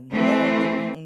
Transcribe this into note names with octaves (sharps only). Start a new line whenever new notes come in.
E3 A3 C4